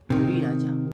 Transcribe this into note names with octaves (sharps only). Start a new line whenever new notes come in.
C3 D#3